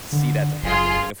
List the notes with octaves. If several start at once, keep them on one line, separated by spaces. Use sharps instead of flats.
D3
F#1 F4 G#4 C6